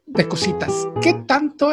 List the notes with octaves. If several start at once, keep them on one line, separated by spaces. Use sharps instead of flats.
E3 A4
F2 G#4
E3 G4
A#2 G#4